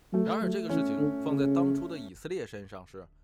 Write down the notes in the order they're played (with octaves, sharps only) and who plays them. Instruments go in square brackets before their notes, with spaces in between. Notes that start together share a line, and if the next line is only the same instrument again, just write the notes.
[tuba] F#3 [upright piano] A3
[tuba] F#3
[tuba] E3 [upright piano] C#4
[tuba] D3
C#3